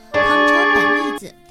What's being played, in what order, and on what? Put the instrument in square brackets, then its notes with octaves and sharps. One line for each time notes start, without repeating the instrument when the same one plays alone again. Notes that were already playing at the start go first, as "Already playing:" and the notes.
[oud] D4 [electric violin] G#4 C#6 [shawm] D5